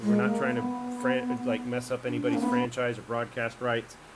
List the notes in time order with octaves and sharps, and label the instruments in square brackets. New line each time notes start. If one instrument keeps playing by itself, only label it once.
[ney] G#3
A#3
B3
D4
D4
A#3
B3